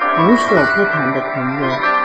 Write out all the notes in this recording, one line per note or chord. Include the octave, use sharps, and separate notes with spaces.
C#6
A#6
C#6
A#6
F#6